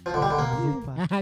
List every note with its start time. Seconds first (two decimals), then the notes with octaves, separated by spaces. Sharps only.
0.06 F3
0.14 D3
0.22 G3
0.31 D3
0.39 A#3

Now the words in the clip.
Eh jangan lupa.